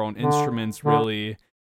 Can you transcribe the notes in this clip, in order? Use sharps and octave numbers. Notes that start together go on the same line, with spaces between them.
D3
D3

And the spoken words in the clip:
own instruments really.